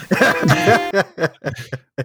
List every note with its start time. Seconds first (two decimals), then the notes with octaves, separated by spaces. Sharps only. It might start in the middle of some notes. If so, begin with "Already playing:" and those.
0.17 E4 B4
0.34 B4
0.50 D#4 F4
0.67 G4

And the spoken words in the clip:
question.